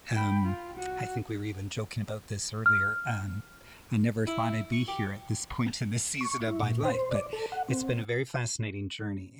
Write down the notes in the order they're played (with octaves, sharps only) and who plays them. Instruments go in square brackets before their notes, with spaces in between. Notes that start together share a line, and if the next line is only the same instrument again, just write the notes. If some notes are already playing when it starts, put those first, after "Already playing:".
[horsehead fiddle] G5 B5
F4
F#4
[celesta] F6
[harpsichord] E4
C#6
G4
[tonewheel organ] C#6
E4
A#2
C5
D5
A4
F#5
C4